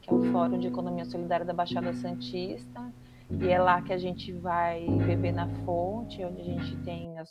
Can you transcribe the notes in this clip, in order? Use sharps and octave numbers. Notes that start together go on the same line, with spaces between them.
B2 F#3 B3 E4 A4
B2 F#3 B3
F#1 F#2 E3 A3
G#1 G#2 E3 G#3 C#4
F#2 C#3 E3 B3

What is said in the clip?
Que é o Fórum de Economia Solidária da Baixada Santista, e é lá que a gente vai beber na fonte, onde a gente tem as